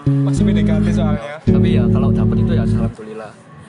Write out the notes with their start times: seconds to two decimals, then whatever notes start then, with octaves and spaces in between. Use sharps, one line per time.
0.06 C#3
0.37 A1 G#3
1.47 G#1 A2 F#3